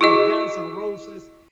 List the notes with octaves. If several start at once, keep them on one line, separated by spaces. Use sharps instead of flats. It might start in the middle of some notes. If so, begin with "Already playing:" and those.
E4 F#4 G#4 D#5